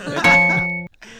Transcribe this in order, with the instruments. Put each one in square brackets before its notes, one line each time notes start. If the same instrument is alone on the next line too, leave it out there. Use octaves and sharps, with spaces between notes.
[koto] F3 C#5 [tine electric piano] C#7